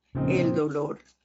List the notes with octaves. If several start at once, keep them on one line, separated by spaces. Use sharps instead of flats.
A#2 C#3 F3 C4 D#4